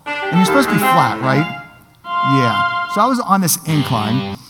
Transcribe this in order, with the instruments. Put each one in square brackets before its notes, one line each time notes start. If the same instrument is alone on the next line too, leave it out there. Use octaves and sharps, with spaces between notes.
[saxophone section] D4
G4
A4
D#2
G#3
C4
A2
G#3
F5
[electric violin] F5 C6
[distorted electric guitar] G2 [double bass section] G3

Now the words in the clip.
And you're supposed to be flat, right? Yeah. So I was on this incline,